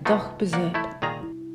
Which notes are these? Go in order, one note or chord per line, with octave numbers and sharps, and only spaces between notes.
A3 B3 D#4 F4
A#3 D5 F#5
A3 E4
A#2 D#3 G#4 A#5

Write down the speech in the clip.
dag bezuipen.